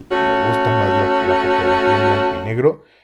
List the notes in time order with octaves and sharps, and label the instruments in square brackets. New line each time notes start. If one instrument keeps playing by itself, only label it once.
[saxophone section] A3 C#4 F#4